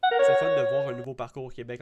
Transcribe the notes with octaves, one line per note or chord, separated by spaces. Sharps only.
F#5
A#4
C#5